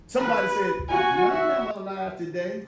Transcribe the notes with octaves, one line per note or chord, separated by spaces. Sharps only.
B4
F#4 G#5
F#4 E5